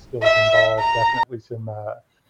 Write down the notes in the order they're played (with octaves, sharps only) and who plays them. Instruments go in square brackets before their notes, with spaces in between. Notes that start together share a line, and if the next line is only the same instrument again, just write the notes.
[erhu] E5
A#5